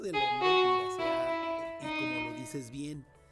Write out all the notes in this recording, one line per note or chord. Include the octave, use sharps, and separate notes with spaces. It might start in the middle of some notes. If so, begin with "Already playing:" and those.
G#4
F#4
E4
E4
D#4